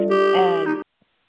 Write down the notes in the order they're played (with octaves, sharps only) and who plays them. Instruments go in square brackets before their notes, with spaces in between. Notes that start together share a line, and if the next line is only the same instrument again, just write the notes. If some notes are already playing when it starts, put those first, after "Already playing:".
Already playing: [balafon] G3 D4 F4 A4 D5
[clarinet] G4
D#4